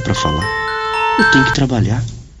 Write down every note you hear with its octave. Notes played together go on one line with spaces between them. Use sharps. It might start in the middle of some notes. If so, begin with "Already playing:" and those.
Already playing: C5
C6
A4 A#6
F#6
A#5
G6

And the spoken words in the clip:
para falar. Eu tenho que trabalhar.